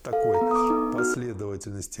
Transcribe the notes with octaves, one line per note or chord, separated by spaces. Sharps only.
A4 F5
A#5
B3
D#6
D6
D#4
F#4 F6